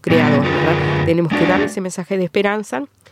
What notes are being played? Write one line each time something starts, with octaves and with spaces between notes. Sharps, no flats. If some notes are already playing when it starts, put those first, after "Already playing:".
A#2 F#3 G3 B3
F#2 D3 F4 G#4 A#4 B4
G#3 D4 F#4 D5